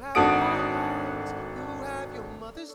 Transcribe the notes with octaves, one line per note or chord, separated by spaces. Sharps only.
G#1 D4 F#4 A4 D#6 D7